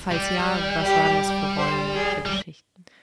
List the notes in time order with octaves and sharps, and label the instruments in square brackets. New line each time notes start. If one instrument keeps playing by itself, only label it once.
[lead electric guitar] G3
[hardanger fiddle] G4
C5
G#4
[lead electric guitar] G3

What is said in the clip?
falls ja, was waren das für Rollen, für Geschichten?